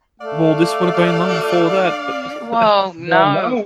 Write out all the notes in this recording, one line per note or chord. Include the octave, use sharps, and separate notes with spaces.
A3 D5 F5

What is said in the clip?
Well, this would have been long before that. But Well, no.